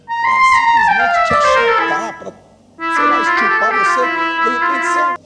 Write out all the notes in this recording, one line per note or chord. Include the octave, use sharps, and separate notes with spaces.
A#5
C6
C6
A#5
A#5
A5
G5
F5
E5
D5
C5
A#4
A4
E4
E4
D4
E4
F4
G4
A4
A4
G4
F4
E4
E4
E4
F4
E4
F4
F4